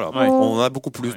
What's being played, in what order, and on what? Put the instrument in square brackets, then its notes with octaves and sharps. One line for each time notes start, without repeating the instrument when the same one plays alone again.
[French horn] C4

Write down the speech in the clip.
là. On en a beaucoup plus.